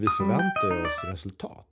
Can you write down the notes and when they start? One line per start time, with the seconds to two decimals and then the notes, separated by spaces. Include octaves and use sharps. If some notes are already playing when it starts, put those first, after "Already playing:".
0.07 D#6
0.20 G3
0.39 G5
0.56 D#5
0.71 D#4
0.85 D5
0.98 E5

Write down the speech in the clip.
vi förväntar oss resultat.